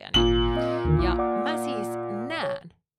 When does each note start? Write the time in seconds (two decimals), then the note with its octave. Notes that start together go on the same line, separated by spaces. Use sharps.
0.14 G#1 A#2 F#7
0.55 C4 D#5
0.85 D#2 D3 D#3
0.98 A#1 E4 D6
1.18 D5 F#5 D6
2.43 C#5